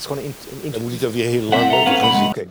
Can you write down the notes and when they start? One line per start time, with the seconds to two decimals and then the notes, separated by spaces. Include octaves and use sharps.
1.52 C2 C4 E5 F#5
1.70 A4 A#5
1.86 C4 C#4 B4 F5 F#5
2.01 C2 A#2 F#5 B5
2.14 G#3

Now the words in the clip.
is gewoon een, een Daar moet ik dan weer heel lang over gaan zitten